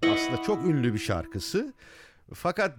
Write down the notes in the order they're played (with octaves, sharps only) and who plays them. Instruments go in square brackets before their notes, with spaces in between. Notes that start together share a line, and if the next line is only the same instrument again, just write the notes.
[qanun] E4 D#5 F#5 C#6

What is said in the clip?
aslında çok ünlü bir şarkısı. Fakat